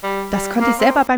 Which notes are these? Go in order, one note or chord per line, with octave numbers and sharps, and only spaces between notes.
G3
G3
A#3
C4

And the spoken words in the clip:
Das konnte ich selber bei